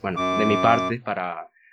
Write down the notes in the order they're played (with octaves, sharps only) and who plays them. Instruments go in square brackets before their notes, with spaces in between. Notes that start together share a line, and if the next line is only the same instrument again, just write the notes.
[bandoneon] F#2 D6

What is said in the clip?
bueno, de mi parte, para,